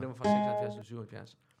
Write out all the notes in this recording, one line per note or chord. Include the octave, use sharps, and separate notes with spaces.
G#3